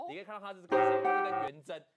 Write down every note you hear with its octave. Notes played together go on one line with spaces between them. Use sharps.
A2 D#4 G4 C5
G4 F#5
A2